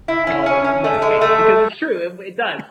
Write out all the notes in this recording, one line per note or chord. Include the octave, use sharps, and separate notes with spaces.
E4
C#4
C#4
C#4
A3
G#3
A3